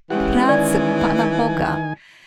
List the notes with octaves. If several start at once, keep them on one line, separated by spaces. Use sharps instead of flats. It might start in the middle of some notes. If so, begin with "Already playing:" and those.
E3 G#3 C#4 G4 F#5
D#3 D5 G#5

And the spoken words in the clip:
pracy Pana Boga.